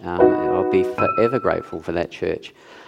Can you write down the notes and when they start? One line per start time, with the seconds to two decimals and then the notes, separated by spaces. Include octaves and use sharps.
0.19 D#4 F#4 B4
0.98 E6 D#7